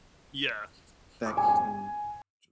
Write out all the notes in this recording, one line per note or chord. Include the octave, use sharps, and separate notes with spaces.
D6
G#5
G#5